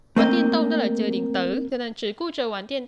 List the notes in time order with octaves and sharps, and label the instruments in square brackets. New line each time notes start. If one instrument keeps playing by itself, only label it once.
[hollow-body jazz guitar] A3 A#3 C4 D#5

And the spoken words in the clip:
quán điện động tức là chơi điện tử cho nên chỉ cu cho quán điện